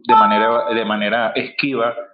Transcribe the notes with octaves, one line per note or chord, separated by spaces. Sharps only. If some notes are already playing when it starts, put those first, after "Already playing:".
A5 E6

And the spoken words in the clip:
de manera, de manera esquiva